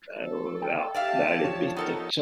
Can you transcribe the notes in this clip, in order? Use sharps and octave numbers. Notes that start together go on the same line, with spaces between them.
A4
G5
G4 D5 E5 F5 A5
F3 C#5
B3 D#4 A4 A#4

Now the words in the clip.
Ja, det er litt bittert.